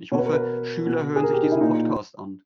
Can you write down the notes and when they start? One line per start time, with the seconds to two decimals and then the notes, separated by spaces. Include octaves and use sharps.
0.12 B2 C#5
0.19 B4
0.26 A#4
0.33 B4
0.87 B2
1.16 G#4
1.23 A#4
1.33 G4
1.43 D#4
1.52 E4
1.61 A#2 D#4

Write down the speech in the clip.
Ich hoffe, Schüler hören sich diesen Podcast an.